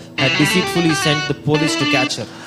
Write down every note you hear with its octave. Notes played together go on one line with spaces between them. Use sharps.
D3
E3
F#3
G3
A3
G4
F#4
G4
F#4
D4
E4
D4